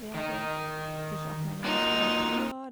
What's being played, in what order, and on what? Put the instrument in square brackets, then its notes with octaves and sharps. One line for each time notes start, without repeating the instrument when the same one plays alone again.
[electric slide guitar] D#3 D#4
[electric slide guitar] A#3 F4 F#4 [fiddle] D#4